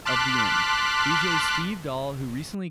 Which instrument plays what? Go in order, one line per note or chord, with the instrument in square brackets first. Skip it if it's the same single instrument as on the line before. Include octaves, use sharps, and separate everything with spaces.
[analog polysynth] A5 C6 D6 F6 F#6 B6